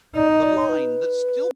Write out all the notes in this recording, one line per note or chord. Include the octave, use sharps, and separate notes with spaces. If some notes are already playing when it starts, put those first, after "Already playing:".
D#4 D5
D#5
D5
C#5
B4